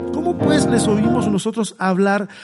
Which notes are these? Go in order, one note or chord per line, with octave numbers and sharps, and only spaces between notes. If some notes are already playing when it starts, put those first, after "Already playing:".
Already playing: F2 F3 A#3
F2 C3 D#3 G3 D#4
F4
D#4
F4
F4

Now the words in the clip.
¿Cómo pues les oímos nosotros hablar